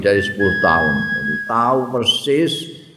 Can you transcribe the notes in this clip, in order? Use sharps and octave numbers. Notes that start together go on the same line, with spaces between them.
A6
G#6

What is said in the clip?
dari 10 tahun. Tahu persis